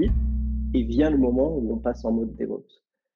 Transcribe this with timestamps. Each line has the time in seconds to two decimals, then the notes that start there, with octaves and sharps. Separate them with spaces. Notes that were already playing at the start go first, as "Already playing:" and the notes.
0.04 B1 A3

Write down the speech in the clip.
vite. Et vient le moment où on passe en mode DevOps.